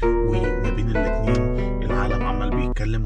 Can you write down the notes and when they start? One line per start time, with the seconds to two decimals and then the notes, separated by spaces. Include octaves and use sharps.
0.02 A#2 A#4
0.33 F#3
0.43 B4
0.64 C4 C5
0.95 A3 B4
1.06 C5
1.27 B2 C#5
1.58 G3
1.89 B2 D5
2.10 D5
2.21 B3
2.52 B2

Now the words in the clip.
وما بين الاتنين العالم عمال بيتكلم